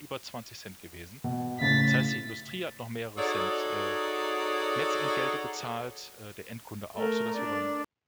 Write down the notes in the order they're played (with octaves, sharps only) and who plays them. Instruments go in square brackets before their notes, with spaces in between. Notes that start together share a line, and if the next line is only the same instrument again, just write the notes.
[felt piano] B2
[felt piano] A2 C#3 F5 [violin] A6 B6
[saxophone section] D#4 F#4 G#4 A4 C#5 D5
[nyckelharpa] A3 A#4
D4 D5